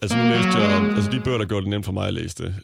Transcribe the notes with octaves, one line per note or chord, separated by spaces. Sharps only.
A#3
F#3
G#3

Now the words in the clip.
Altså, nu læste jeg... Altså, de bøger, der gjorde det nemt for mig at læse det.